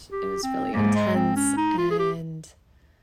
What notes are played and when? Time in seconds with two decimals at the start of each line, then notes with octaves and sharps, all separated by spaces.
0.11 G4
0.43 C4
0.74 G#2 A#3
0.96 G#3
1.16 C4
1.37 C#4
1.57 D#4
1.78 F4
1.91 G#4
1.99 G4